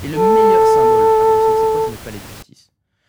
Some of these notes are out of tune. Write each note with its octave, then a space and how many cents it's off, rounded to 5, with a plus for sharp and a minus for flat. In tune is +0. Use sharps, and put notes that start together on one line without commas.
A4 +5